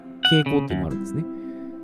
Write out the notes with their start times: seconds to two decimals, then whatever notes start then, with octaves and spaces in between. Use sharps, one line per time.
0.25 F#5
0.46 C#3
0.70 F#2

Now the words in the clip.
傾向っていうのがあるんですね。